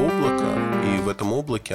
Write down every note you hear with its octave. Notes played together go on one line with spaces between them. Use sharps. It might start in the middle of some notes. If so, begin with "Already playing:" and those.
Already playing: G3
G4
C4
G#3
A#2
G3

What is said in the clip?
облако, и в этом облаке